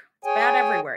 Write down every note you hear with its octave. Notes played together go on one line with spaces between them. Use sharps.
G#4 C#5 G5 G#5